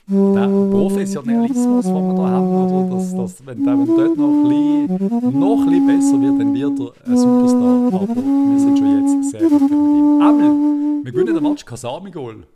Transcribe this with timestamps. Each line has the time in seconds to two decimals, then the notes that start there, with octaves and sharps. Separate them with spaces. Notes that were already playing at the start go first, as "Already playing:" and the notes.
0.09 G3
1.25 A#3
1.49 C#4
1.54 B3
1.83 F#3
3.58 C#4
3.87 E4
4.16 D4
4.88 F#3
4.99 G3
5.10 A#3
5.21 B3
5.32 C#4
7.07 B3
7.91 F#3
7.99 G3
8.07 A#3
8.15 B3
8.23 C#4
9.40 E4
9.50 D4
9.59 C#4
9.69 D4
11.14 F#4
11.27 E4
11.40 D4